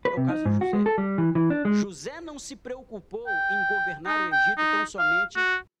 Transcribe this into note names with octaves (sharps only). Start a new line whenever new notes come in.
B4
C3
D#4
G#2
F#4
G#3
A4
G3
E3
E3
D4
G#3
G5
D#4
G5
D#4
F5
F#4